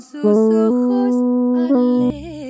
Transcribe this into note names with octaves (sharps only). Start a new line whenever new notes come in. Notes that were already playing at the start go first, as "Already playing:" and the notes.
G#3
A3
B3
C#4
B3